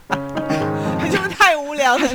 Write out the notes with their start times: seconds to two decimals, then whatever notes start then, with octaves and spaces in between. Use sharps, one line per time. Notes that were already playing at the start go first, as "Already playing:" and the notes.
0.10 C#3 C#4
0.35 D#4
0.42 C#4
0.50 D#3 D#4
0.60 G#2 G#3
0.85 F2 F3
1.11 F3